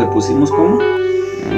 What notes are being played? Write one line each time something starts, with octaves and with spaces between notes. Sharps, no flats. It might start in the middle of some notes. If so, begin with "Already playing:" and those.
Already playing: F#5 A5
G#4 G#5 B5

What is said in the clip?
le pusimos como. No